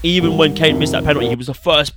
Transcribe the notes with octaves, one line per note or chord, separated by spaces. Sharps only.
G#2 D#3 G3
F2 C3 D#3
A#3 D4 F#4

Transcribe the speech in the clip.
even when Kane missed that penalty, he was the first.